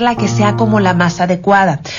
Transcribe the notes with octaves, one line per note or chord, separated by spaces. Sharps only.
A#2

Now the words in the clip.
la que sea como la más adecuada.